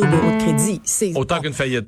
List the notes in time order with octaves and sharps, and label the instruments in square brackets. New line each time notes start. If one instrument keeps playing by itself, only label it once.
[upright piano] D3
F2
A3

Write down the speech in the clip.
au bureau de crédit. C'est autant qu'une faillite.